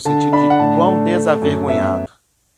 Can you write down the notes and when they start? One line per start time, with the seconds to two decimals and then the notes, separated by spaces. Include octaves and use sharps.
0.05 D3 A5
0.33 D4 B5
0.50 F#5
0.60 A2 A5
0.87 A3
1.15 A3
1.41 F#2
1.68 B3 E5